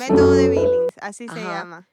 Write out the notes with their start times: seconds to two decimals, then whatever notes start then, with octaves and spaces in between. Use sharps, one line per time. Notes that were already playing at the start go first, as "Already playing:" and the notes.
0.09 F#2 F#3 C#4 A4
0.56 B4